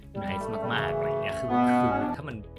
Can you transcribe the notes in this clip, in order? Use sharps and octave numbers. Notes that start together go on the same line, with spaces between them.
G3
A3
G3
F#2 C#3 E3 A3
B2 B3
C#4
D4